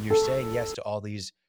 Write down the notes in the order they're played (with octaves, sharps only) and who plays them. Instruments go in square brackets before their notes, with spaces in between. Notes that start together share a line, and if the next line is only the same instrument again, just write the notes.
[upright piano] A4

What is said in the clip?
you're saying yes to all these